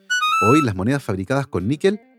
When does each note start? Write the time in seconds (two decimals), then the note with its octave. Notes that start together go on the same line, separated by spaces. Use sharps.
0.10 F#6
0.21 D#6
0.32 E6